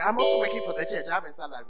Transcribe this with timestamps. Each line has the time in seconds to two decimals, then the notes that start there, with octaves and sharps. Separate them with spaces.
0.19 G4 B4 C#5 E5